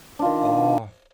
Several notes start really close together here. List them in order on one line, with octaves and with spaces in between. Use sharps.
D4 F4 D#3